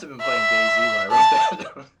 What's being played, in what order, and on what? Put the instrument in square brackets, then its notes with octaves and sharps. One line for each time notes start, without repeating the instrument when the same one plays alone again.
[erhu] E5
A5